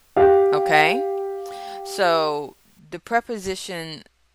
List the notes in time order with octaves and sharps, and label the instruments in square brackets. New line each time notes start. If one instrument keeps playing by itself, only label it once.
[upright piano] G4 F5